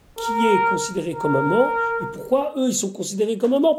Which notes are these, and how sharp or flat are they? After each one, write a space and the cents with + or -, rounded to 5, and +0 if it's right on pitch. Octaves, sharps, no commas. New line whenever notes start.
A#4 -10
A#4 -15